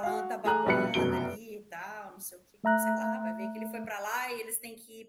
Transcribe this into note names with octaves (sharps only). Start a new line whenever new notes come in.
F#4 F5
A3 G#4 G#5 A#5 F#6
A#1 B2 G3 B4 F#6 C#7
F1 F#2 B2 D7 G7
A3 E5 A#5 F#6